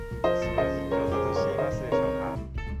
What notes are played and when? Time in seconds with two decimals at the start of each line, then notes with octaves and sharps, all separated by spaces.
0.24 F3 C5 D#5
0.57 C#3 C5 D#5
0.91 C#2 A#4 C#5
1.13 G#4 C5
1.25 C#2
1.36 A#4 C#5
1.51 C#5
1.58 D#3 C5 D#5
1.92 C3 A#4 C#5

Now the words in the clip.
スムーズに上達していますでしょうか、